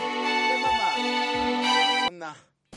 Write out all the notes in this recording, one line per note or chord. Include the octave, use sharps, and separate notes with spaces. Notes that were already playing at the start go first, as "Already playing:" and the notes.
Already playing: B3 D4 F#4 A4
F#5 A5
B3 D4 A4
G5 B5